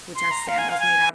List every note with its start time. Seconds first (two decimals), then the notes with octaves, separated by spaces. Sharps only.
0.15 C6
0.31 A#5
0.47 F5
0.58 G#5
0.69 F5
0.80 G#5